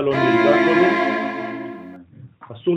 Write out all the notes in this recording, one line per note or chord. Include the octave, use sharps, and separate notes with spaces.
A3 C#4 E4 F4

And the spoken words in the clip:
לא נרגע קודם, אסור